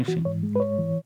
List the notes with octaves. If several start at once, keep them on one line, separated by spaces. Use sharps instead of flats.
E3 F#4
G#2 C#5
G#3
B4
G#2 C#5
E3